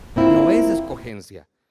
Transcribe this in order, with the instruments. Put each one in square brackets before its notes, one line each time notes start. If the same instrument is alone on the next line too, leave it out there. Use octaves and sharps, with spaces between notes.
[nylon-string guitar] A#3 C4 E4 F4